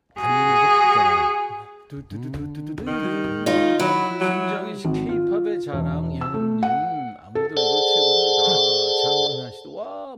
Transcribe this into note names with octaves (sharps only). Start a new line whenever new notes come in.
F#4 G#4
D#3
D#3 D#4 F4
F#3 E4
F#3
G#1
F4
E1
E6
A3
F#5
A4
G#4 A4 C5 D5 F#5 A5